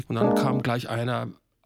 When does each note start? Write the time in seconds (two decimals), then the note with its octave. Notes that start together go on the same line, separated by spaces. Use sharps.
0.21 G#3
0.24 D4
0.27 A#3